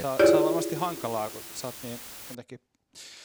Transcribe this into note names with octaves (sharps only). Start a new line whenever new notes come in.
E4 F4 G4 G#4 C#5 D5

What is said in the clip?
Se, on, se on varmasti hankalaa, kun sä oot niin jotenkin